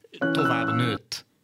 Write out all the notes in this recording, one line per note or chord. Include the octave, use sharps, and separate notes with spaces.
E3 C#4 F#6
E6
F#6
F#6
E6